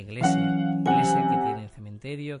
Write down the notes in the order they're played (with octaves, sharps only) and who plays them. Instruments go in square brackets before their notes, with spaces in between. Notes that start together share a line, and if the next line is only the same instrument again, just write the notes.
[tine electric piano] E3 F#3 C#4 [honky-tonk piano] F5 F#5
[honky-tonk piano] C3 G3 F#5 [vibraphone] G#5